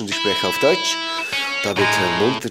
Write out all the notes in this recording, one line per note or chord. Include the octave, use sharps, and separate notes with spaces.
E4
C#4
A2 G#3 A#5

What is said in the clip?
und ich spreche auf Deutsch. Da wird äh, munter